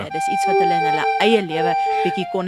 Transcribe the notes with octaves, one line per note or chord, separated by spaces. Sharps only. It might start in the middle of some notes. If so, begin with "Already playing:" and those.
G5
G4
A4
A#4 G5
A4
F5